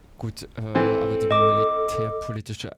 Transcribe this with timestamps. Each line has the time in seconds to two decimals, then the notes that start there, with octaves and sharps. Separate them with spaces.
0.75 E3 C4 A4
1.31 D#5 D6